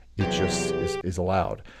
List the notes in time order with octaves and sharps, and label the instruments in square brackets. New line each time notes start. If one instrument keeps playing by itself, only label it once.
[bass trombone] E2 [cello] C3 F#3 [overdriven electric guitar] G4 G5 [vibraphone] G#4 B4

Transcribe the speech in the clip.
it just is, is allowed.